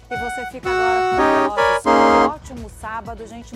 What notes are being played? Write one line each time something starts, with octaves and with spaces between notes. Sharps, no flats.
F#5
F#4 F#5 E6
C#4 D#4 G4 C#5 D#5
A#4 C#5 D5 G#5 B5
A#3 C#4 D#4 G#4 C6